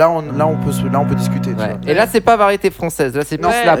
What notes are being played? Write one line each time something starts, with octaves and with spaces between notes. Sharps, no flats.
B2 F#3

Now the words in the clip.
Là, on, là, on peut, se- là, on peut discuter, tu Ouais. vois. Et là, c'est pas variété française, là, c'est plus Ouais, la pop.